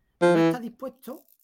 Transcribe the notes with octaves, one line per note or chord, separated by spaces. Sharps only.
F3
E3